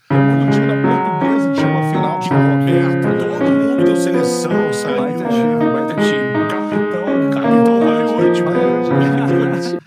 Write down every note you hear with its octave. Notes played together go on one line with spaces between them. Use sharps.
C#3
G#3
F#3
C#4
D#3
F#3
C#3
F3
G#3
C#4
F3
B3
G#3
B3
A#3
D#4
G#3
D#4
G#3
C#4
A#3
D#4
F3
B3
C#3
F3